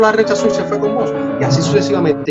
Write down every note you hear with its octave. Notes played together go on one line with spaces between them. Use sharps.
F#1
E2 D5
E2 C#5
E3 D5
C#3
D3 C#5
D2 A4
A1 C#4
A2 D4
E3 C#4
A2
C#3 C#4
C#2
D3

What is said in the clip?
la rechazó y se fue con vos. Y así sucesivamente.